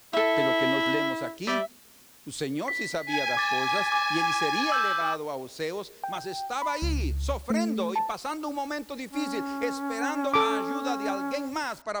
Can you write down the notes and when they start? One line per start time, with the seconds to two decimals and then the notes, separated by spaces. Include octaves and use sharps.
0.13 E4 A4 E5
1.47 G3 E5
2.68 B6
3.06 G#5
3.37 D6 A6
3.92 D6
4.70 D6 E6 G6
6.04 G5
6.62 B5
6.82 C#2
7.50 A3
7.96 A5
9.11 C#4
10.34 A4 D6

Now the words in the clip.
pelo que nós lemos aqui, o Senhor se sabia das coisas e ele seria levado aos céus, mas estava aí, sofrendo e passando um momento difícil, esperando a ajuda de alguém mais para